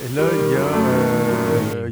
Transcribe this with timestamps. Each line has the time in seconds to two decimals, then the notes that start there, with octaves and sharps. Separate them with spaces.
0.19 D#3 G3
0.37 D#3
0.55 F#2
0.73 F#2 A3
0.92 D#3
1.10 D#3
1.27 F#2
1.46 D#3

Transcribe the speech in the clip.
Et là, il y, a, euh, Oui.